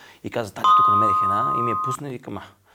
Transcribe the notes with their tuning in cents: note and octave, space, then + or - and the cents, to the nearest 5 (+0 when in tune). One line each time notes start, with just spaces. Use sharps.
C6 +0 D#6 +0